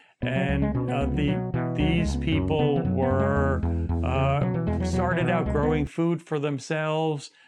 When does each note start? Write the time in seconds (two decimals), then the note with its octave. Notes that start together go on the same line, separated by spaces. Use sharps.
0.23 B2 B3
0.36 F#3
0.49 C#2 F#3
0.62 G#3
0.74 B2 C#4
0.88 B3
1.01 C#2 B3
1.15 F#3
1.28 B2 F#3
1.54 B2 E3
1.80 C#2 F#3
1.98 G#3
2.05 C#2
2.14 B3
2.32 F#2 C#4
2.59 C#3 B3
2.76 E3
2.85 F#2 F#3
3.02 B3
3.10 F#2
3.19 G#3
3.36 E2
3.63 E2
3.89 E2
4.15 C#3
4.41 B2 F#3
4.54 E3
4.67 E2 G#3
4.80 F#3
4.93 B2 F#3
5.11 E3
5.20 B2
5.28 F#3
5.46 C#2 G#3
5.63 B3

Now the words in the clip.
And uh, the, these people were, uh, started out growing food for themselves